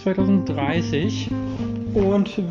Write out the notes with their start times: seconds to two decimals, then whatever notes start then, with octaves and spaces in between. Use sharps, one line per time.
0.19 G#2 C4
0.48 G#2
0.62 D4
0.68 C4
0.75 G#2 A#3
1.03 G#2 C4
1.27 A#3
1.31 G#2 C4
1.59 G#2 A#3
1.86 G#2